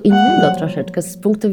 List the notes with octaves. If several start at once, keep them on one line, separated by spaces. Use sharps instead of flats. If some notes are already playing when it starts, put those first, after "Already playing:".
A#3 F#5
G3
F3
F#3